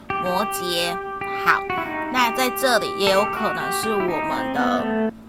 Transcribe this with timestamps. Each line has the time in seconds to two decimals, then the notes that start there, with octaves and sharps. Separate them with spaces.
0.10 G4
0.26 G4
1.21 G4
1.70 F#4
1.78 E4
1.86 D#4
2.17 G4
3.07 A4
3.12 G4
3.37 F#4
3.60 G4
3.83 G4
4.00 E4
4.08 D#4
4.31 C4
4.55 B3
4.80 A3